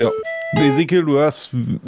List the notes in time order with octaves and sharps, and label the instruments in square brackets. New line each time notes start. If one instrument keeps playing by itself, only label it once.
[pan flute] A4
E5
[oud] G#4